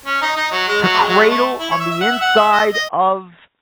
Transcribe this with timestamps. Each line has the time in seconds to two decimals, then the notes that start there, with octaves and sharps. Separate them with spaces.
0.06 C#4
0.22 D#4
0.36 D#4
0.51 F#3
0.68 G#3
0.82 F#3
0.93 A3
0.99 G#3
1.08 F#3
1.18 G#3
1.29 A3
1.60 E4
1.71 C#5
1.80 E5
1.91 E5
2.01 F#5
2.12 E5
2.21 F#5
2.37 E5
2.52 D#5
2.73 D#5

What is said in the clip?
to cradle on the inside of